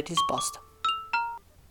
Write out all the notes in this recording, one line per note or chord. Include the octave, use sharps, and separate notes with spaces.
C#6
D6
E6 F7
A#5 F6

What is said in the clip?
risposta.